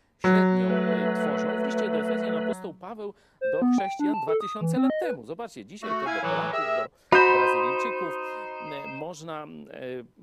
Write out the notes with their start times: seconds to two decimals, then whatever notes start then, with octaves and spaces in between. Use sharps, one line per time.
0.24 F#3
0.70 A3 B4
3.41 C5
3.62 B3
3.78 G5
3.99 D4
4.14 A5
4.28 A4
4.41 D#6
4.61 E3
4.76 C4
4.90 D#5
5.04 B4
5.83 A3 F#4
6.06 E4 F5 G#5
6.23 A2 E3 F#3
6.52 G4 G#4 A#4 E5
7.12 D#4 F#4 C5 B5 G6